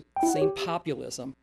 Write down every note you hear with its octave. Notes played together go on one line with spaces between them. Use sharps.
G5
E4
F#5
C#5
G4